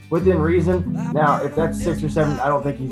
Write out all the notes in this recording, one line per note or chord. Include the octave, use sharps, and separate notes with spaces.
F2 F#3
C#3 E3 G3 B3
G1 G#3 C#4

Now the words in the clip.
within reason. Now, if that's six or seven, I don't think he's